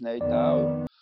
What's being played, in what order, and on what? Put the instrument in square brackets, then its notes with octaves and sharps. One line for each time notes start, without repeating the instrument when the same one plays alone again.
[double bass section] F2 D#3 B3 [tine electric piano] D5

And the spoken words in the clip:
né, e tal,